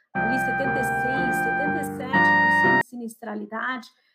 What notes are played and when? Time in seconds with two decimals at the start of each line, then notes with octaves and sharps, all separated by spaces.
0.15 C2 C3 F3 G5
0.64 D2 C3 A#3 G5
1.14 D2 D3 F3
1.64 G2 D3 A#3
2.13 G2 F3 D4 F4 A#5
2.64 C3 G3 D4 F4